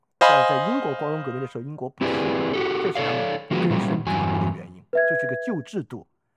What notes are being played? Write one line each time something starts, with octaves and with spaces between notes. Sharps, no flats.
C5 D#5 F5 G#5 B5
C4 E4 G4 G#4 B4 D5
F#4 G4 A4
A4 C#5 D5 F5
D#3 F3 G#3 B3 F#4
A#2 F#3 G3
E2 G2 F#3 G#5
B4 E5 G#6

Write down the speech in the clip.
但是在英国光荣革命的时候，英国不是，这是他们根深蒂固的原因，就是个旧制度。